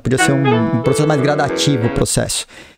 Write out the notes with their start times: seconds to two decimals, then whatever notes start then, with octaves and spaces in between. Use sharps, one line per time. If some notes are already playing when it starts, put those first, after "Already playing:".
0.18 E3 F#4
0.45 G#4
0.50 E3 A4
0.83 E3 A4
1.15 F#2
1.48 E2
1.80 C#3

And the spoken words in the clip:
Podia ser um, um processo mais gradativo o processo.